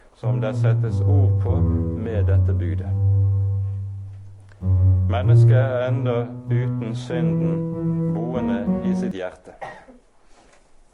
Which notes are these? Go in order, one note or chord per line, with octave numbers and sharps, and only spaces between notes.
B2
A#2
G2
E2
F#2
G2
F#2
A#2
B2
B2
E3
E3
A#3
F#3